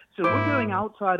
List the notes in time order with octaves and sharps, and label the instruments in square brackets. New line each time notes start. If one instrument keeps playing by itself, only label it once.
[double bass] G#2 A#3 [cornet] E4 [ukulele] C5 [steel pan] D6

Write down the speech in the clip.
So we're going outside